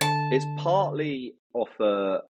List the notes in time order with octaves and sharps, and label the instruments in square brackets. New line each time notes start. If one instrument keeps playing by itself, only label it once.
[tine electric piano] D3 [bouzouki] A5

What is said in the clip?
it's partly off a,